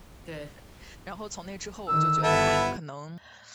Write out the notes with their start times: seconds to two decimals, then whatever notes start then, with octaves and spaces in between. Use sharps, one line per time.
1.88 D3 D#3 E6
2.23 G1 B3 E4 A4 E5